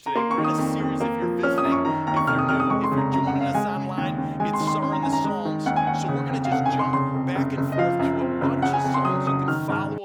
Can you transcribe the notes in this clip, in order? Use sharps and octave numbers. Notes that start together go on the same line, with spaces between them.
A#5
A#3 C6
C#6
D#3
D#6
F2
F2
A#3
F3
C#4 F6
D#6
F#2
C#6
D#3 A#5
D#2 A#5
C#6
F1 F6
D#6
F1 F6
D#6
G#3 C#6
C6
C#3
A#5
F#2 A#5
F#5
F#2
F5
G#3 G#5
C#3
D#2
D#2
G#3 G#5
C6
D#3
C6
C#4 C6
A#5
F#2 G#5
A#5
G#3
D#3
D#2 F#5
G#5
D#2 F#5
C#3
F2
F5
F1 F#5
G#5
F1
C6
C#3 C6
F2
F#1
F#1
D#5
F3 F5
F#2
C4
F#1
C#3 F#5
G#5
F2
C6
F#3 D#6
F#1 D#6
D#3 F6
G#2 F6